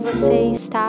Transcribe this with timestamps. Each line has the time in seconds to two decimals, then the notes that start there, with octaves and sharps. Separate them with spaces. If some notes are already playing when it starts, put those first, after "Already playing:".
Already playing: A#3
0.12 C#2
0.22 C#3
0.31 A#3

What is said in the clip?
você está